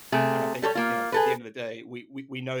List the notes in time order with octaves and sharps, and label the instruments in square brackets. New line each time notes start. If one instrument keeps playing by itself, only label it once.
[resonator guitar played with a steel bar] C3 A3 G#4
G3 A4 C5 C#5
A#3 F4
G#4 A4 B4